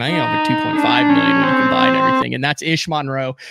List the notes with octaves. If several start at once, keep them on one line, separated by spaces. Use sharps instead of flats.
D#4
D4
C#4
C4
C4